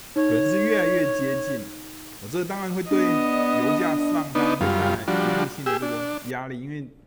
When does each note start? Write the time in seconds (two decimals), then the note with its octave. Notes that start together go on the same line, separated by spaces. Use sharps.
0.16 D#4 C#5
2.91 B3 D4 D#5
4.35 B3 D4 D#4
4.61 F#2 G3 F4
5.08 F3 G3 D4 F#4
5.66 G4 G#4 E6
5.82 D4